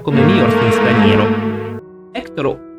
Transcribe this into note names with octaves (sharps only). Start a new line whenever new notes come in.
G#2 A3 A#3